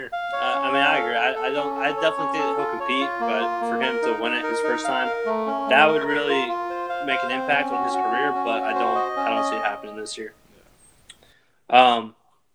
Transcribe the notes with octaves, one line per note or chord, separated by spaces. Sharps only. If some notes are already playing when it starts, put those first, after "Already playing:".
F5
C#5
C#4
F5
A4
A4
A4
C#4
A4
C#5
C#4
A4
F4
C#5
F4
A#3
F4
A#3
A#4
D#4
D#4
A#4
D#4
F5
A#4
A3
C#4
A3
A#4
A#4
F4
F4
C5
F5
C5
C4
C#4
F#4
F#4
C#4
C#4
F#4
C5
D#5
C#4
D#5